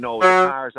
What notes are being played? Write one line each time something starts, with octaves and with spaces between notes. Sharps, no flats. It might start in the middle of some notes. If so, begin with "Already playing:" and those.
F#3